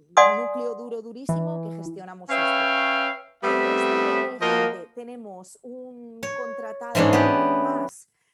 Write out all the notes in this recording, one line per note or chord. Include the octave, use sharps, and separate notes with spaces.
D5 F#5 G#5 C6 D#6
E3
C#4 B4 C#5 E5 F5 G5
G3 A3 B3 C4 E5
F3 A#3 F#4 A#4 C5 D#5
C#5
G#2 E3 G#3 C#4 D4
B3 G4